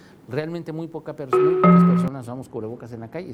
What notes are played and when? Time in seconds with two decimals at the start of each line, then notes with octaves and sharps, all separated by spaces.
1.33 F#4
1.64 F3